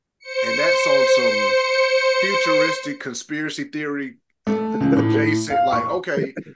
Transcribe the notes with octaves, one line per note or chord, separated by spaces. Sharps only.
C5 C#7
A3
C#2
A2
F5
C#6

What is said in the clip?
And that's on some futuristic conspiracy theory adjacent, like, okay,